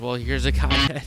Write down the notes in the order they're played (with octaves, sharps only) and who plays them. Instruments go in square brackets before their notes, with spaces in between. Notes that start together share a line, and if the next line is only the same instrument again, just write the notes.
[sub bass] C2
[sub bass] A1 [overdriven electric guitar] C#3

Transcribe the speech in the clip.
Well, here's a guy that